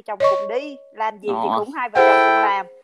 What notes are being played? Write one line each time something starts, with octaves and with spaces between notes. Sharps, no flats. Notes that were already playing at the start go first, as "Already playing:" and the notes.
C#5 D#5 C#6
E4 G#4 A4 C5 F#5 G5